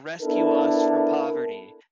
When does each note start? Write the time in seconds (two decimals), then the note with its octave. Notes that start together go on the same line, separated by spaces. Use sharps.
0.22 B3 D4 E4 A4 A#4